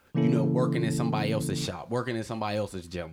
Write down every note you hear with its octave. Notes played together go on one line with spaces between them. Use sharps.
C#3 E3 A#3 C#4 E4 A4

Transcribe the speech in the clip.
you know working in somebody else's shop, working in somebody else's gym.